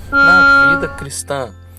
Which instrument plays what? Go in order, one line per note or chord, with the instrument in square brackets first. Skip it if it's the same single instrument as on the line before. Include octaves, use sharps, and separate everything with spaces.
[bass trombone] C#4 [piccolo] F6